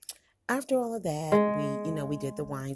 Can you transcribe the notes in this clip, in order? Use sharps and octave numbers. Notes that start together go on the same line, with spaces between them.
G#3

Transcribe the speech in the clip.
after all of that, we, you know, we did the wine